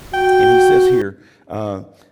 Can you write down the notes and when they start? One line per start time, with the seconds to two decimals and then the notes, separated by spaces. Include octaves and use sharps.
0.14 F#4 G5